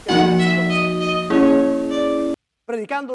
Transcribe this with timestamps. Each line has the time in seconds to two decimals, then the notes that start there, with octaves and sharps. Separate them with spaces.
0.09 F3 A#3 D#4 F#4 F#5
0.39 E5
0.69 D#5
1.00 D#5
1.30 A#3 C#4 E4 G#4 C#5
1.91 D5